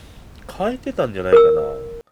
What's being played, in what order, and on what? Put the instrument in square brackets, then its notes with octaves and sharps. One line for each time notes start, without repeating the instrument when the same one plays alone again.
[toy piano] A#4 E6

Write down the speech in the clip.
買えてたんじゃないかな。